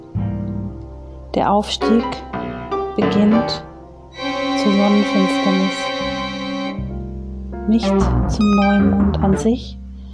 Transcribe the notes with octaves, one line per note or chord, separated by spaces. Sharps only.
G#2 E3 G3 A#3
C#4 F#4 G#4 B4
C4 B5
B1
G4 D6
F#2 A#2 D3
D#2 D5 G5
C4 C#4 C5 G5 B6 C#7
G3
B1
G#1
D#6
G5
F#2
D#2
D#2
D3